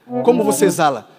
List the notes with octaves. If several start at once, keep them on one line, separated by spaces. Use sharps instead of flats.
C3 B3
F3 D#4
D4
C3 C#4
F3 D4